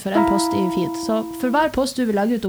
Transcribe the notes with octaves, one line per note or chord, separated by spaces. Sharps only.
E4 F5 A#5 B5